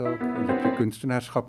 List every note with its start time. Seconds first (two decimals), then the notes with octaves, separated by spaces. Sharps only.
0.05 E4
0.20 B3
0.35 B3
0.49 C4
0.65 C4